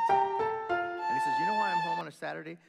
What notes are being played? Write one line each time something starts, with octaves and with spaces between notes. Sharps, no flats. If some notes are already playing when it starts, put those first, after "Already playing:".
Already playing: A#5
G4 G5
A4 A5
F4 F5
A5